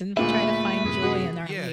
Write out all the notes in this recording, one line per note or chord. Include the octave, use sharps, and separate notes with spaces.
D2 A#2 G#3 A3 G#4 B4 E5
F#2 A2 C3 G#4
F#4 G#4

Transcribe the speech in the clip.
and try to find joy in our yeah, labor.